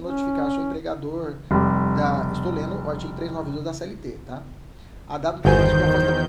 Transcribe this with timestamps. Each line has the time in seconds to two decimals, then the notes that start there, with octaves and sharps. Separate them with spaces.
0.02 C#4
1.51 F1 G3
5.45 G1 E2 D#3 C5 G#5 G6